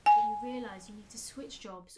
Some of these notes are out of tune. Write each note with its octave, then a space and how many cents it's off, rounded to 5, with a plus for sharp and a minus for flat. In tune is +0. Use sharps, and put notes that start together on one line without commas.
G#5 +5